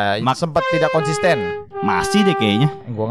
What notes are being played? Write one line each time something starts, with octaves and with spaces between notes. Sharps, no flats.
C5
G#4
G4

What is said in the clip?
Mak- sempat tidak konsisten. Masih deh kayaknya. Gua